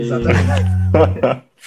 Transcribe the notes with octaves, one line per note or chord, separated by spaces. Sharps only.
F#2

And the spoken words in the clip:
Exatamente.